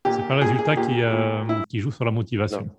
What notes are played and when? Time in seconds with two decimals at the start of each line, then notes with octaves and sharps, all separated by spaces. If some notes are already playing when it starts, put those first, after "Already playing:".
0.05 A#2 G4
0.41 A#2 G#4
0.59 G#4
0.77 A#2 G4
1.13 A#2
1.49 E4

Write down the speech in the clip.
Ce n'est pas le résultat qui, euh, qui joue sur la motivation.